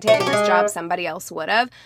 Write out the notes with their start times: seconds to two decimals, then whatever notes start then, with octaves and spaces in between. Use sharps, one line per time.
0.07 A3
0.14 D4
0.20 G4
0.27 C#4
0.33 G#3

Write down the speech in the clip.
taken this job, somebody else would have.